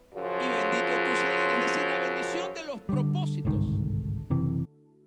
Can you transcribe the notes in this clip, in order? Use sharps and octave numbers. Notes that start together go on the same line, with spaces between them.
F#2 C#3 F3 F4
D3 G3
G1 C2 G#2 D#3
F#1 C3 E3